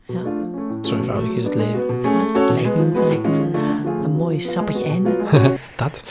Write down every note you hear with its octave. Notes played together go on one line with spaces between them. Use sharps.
B2
A3 D4 F4
F3
A3 C#4
A2
F3 A3 C#4
B2
F#3 A3
F#3
B3 D4
G#3
B3 F#4
B2
A3 C#4 G#4
A3
C#4 F#4 A4 C#5
B2
G#3 B3
F3
G#3 B3 F#4 B4
A2
G#3 C#4 F4
F3
A3 D4 F4
D3
F3 A3 F4 G#4
C#3
F#3 B3
F3
B3 F4
G#3
B3 F#4
B2
F#3 B3 F4
G#3
C#4 F#4 C#5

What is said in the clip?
Ja. Zo eenvoudig is het leven. Vast. Het lijkt, me- lijkt me een, eh, een mooi sappig einde. Dat.